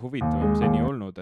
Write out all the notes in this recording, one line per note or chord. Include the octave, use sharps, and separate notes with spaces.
D#2
G#3
D#2